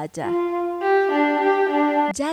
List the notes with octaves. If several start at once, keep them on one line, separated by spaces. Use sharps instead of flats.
F4
G4
D4
G4
D4